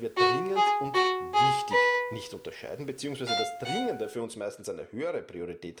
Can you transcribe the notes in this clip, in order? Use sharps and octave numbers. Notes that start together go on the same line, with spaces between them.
F#4
G#4
F#4
G#4
B4
F5
F#5